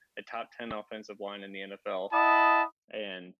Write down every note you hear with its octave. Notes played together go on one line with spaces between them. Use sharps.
E4 D#5 F#5 A5 B5 D#6